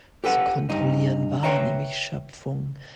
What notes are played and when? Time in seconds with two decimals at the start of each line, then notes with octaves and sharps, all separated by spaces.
0.24 G4 A4 B4 F#5
0.70 G2 D#4
1.43 B4 C#5 E5 G5 A#5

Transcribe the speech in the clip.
zu kontrollieren war, nämlich Schöpfung